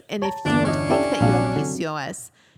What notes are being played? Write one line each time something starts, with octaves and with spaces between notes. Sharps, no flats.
C#5 A5 A#5
G1 E2 D4
C#4 D4 C#5 D#5
E4 G4 A4 D5
A#1 G2 C3 F#3 F5
D3